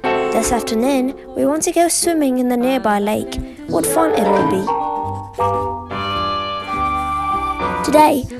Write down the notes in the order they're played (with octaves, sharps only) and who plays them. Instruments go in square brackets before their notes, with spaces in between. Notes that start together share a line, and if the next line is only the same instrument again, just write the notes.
[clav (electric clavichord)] C4 F#4 A4 E5
[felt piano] E3
A4 C#5
A4 B4 F#5 G#5
G#4 A4 C#5 F5 G#5
A4 C#5 D#5 F5 A#5 B5
A1 D#3 A5 B5 G6 D7
[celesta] A#4 G5 A5 A#5 C#6
G4 B4 F5 G#5 A#5 D6
[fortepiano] G2 [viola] D5 G#5
[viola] D4 [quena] G5 [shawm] D6
[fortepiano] F2 F#3 [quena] B4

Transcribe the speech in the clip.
This afternoon, we want to go swimming in the nearby lake. What fun it will be! Today,